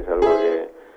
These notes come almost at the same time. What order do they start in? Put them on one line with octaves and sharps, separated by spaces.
G#4 E5 C5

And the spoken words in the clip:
es algo que,